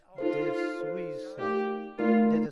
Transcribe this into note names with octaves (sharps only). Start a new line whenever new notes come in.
D#4 F4 A4 C5
D#4 A4 C5
A3 D#4 G4 A#4 D5 F5
A3 D#4 F4 A#4 D5 F5